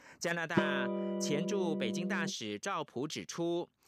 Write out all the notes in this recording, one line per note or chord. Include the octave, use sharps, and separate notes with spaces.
G3 F4 G4 B4 D5 D#5